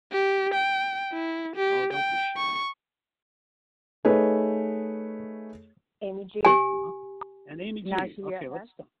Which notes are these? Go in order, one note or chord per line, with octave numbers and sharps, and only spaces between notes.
G4
G5
E4
G4
G5
C#6
A3 D#4 G#4 B4 C#5
G4 G#5